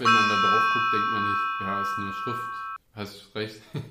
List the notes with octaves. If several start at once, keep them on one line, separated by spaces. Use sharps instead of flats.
C#6 E6 G6 D#7